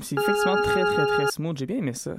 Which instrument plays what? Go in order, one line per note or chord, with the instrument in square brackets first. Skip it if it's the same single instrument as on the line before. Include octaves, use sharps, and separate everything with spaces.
[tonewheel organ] G#4 F6